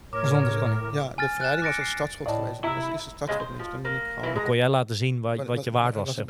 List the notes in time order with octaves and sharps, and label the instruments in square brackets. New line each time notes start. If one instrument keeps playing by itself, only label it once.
[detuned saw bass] A2 [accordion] A#4 [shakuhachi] C#5 [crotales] D6
[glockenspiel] G#5 F6 A6
F#6 A6 E7
D6 F#6 A6 A#6 C#7 D7
C7
[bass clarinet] A2 [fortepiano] D5 D#5 A5
[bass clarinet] C3 [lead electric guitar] E4 [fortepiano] A#5 E6
[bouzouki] C#3 F3 G#3 C5
C5
F3
A#3
E3 A#3 E4
G#3 A#5